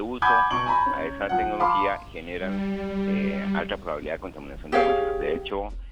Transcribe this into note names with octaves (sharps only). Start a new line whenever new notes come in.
F#5 G#5 B5 D6 G6 G#6
B2 C#6 D7 F#7
G#5 A#5 B5
C#4
F3 F#5
F5 A5 B5 C6 D6
G3
G4 G#4 C#5 F5